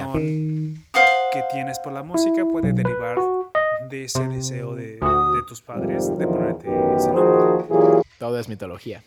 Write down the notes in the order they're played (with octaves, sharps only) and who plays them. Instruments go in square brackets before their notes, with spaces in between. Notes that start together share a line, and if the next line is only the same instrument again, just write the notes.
[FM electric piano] D#3
[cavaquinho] C5 F5 F#5 D#6
[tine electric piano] E4
B1
B4
F#4
D#5
[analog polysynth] C3
[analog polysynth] D2 F#4 [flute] D#6
[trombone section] F2 G#2 C3 D#3 G3
E2 D3 D#3 F3 F#3
A1 F#2 D#3 B3 G4 B4
A#2 D#3 F3 F#4 G#4 C5
A#2 E3 F#3 G4 G#4